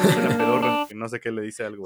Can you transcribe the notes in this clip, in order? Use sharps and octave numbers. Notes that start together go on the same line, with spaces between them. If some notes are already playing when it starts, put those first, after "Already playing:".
Already playing: F#3 D4
A#3
D4
D4